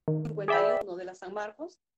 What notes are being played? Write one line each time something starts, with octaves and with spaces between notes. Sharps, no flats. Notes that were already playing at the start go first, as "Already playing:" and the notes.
D#3
G#4 D5 E5 G5 B5